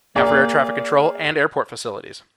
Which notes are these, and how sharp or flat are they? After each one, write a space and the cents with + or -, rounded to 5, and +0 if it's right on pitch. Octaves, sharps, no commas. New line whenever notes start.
A#3 +0 G#4 -35 D5 -30